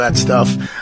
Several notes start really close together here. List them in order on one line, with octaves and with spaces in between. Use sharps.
E3 A2 C3 G3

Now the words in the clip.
that stuff.